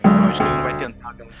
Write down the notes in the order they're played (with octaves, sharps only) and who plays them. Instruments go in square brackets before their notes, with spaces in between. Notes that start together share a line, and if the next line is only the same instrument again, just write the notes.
[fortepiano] D2 [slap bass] F#3 G#3
[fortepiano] D2